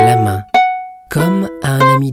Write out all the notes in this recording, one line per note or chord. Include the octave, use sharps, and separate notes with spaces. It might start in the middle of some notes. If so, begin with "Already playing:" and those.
Already playing: F#4 A4 F#5
F#5
E4 B4
C5